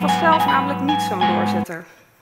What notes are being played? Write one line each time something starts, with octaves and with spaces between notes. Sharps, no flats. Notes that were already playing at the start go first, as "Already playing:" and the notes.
Already playing: G#2 F#3 B3
G#5
B5
G#5
B5
G#5
G#2 G#3 B3 G#5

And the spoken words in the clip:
was zelf namelijk niet zo'n doorzetter.